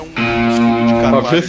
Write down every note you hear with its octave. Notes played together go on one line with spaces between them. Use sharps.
A#2